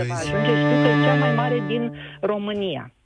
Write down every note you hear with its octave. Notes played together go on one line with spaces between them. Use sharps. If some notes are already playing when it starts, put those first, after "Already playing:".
D3 D4